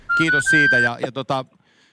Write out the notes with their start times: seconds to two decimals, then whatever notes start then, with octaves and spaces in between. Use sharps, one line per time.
0.09 F6
0.28 F#6
0.46 G6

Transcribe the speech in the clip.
Kiitos siitä ja, ja tota,